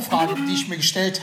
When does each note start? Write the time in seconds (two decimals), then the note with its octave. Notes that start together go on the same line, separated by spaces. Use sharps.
0.11 B3
0.19 E4
0.27 G4
0.36 C#4